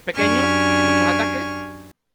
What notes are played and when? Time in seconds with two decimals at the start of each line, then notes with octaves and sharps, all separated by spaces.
0.16 F#2 D4 G4 G#5 C#6 F6